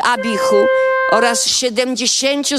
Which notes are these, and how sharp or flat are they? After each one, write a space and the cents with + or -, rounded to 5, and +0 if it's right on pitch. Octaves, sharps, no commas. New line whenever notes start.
C5 +5